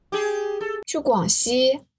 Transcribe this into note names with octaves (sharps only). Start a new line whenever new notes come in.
G4 G#4
A4